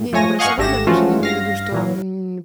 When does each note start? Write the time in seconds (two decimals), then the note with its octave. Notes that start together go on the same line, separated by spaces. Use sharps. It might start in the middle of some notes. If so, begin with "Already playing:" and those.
0.13 F3 A3 C#5 G#5 A#6
0.39 D#5 F5 F#5 G#5 C#6
0.58 G#1 A3 G4 A#6 E7
0.87 E3 F3 A3 C#4 F4 F#4
1.21 G2 F5 A#6
1.72 A#2 E3 F#3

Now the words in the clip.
Не, не про свободные отношения, я имею в виду, что м,